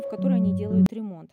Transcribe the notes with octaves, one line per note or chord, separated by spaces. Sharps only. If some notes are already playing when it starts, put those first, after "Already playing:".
Already playing: C#5
F#3
G2
F#3